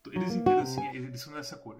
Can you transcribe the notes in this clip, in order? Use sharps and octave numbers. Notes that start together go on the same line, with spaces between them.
F#3
A#3
F#4
C3
G#5